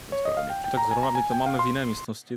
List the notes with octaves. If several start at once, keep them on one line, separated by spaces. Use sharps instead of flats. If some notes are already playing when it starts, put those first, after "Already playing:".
C#5
D#5
F5
G5
G5
A#5
G#5
A#5
G#5
G5
F5
C6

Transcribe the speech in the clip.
ten správný příklad. Tak zrovna my to máme v jiné místnosti,